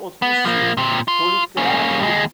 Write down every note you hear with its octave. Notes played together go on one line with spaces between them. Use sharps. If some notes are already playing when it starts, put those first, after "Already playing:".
B3
F3 A#3
A#2 C4
F4
A#3 C#4
D#2 G#3